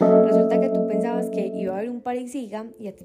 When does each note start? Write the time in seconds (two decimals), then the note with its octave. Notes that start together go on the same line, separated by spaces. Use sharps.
0.01 F#3 A#3 C#4 A4 D#5 E5